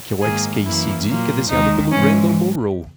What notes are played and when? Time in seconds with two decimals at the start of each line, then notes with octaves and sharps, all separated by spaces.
0.21 G#2 D#3 A#3 G#4
0.64 F#2 E3 A#3 E4
1.06 A#2 F#3 A#3
1.49 D#2 D#3 G#3 D#4
1.91 G#2 E3 G#3 C#4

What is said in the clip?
que é o XKCD, que é desenhado pelo Randall Monroe.